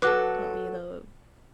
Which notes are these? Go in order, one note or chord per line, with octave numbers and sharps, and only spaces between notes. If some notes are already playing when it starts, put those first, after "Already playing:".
F#3 F#4 A4 B4 D6 F#6